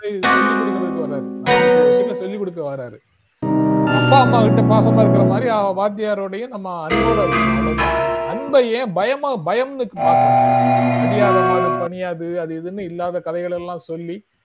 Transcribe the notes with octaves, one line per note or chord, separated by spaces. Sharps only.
G#3 C4 F#4 G4 D5 D#5
F#3 B3 G5 A#5
C3 D#3 G3 D#4
B2 D4 A5 F6
B2 E3 F#3 A3 C#4
C2 E3 A#3 G#4 C5 D6
A3 F4 D#6 C7
F4 A#4 E5 G#5 B5 E6
B2 F4 D5 E5 F#5 G5
F3 F#3 F#4 C#6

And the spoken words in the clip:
சொல்லி கொடுக்கறதுக்கு வராரு. நமக்கு சில விஷயங்களை சொல்லி கொடுக்க வராரு. அப்பா அம்மா கிட்ட பாசமா இருக்கிற மாதிரி வாத்தியாரோடையும் நம்ம அன்போட இருக்கணும். அவ்வளவுதானே? அன்பை ஏன் பயமா பயம்னு மாத்தணும்? அடியாத மாடு பணியாது அது இதுன்னு இல்லாத கதைகள் எல்லாம் சொல்லி